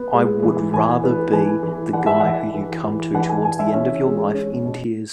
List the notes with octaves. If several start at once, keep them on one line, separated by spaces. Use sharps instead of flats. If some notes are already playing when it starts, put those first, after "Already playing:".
Already playing: B3
G#3
E3
E3 G#5
B3
E3 G#5
E3
E3 F#5
E5
E3 F#5
E3
E3
E3 F#5
G#5
E3 G#5
E5
C#4
G#3
C#4
B2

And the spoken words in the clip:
I would rather be the guy who you come to towards the end of your life in tears